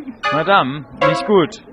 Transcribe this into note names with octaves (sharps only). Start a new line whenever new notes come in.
G#4 D5 D#6 F#6
E4 C5 C#5 F5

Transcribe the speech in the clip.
Madame, nicht gut.